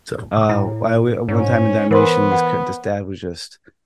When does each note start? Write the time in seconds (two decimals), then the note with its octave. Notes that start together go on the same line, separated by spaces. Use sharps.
0.49 A2 E4
1.29 G#2 C#4
1.91 E3 B3 A#4 C5 C6
2.32 F#5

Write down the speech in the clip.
So, uh, I one time in Domination, this this dad was just,